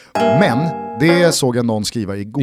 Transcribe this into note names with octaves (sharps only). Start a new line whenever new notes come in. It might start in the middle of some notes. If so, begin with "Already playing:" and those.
G2 A#3 E5 G#5
F3 C#4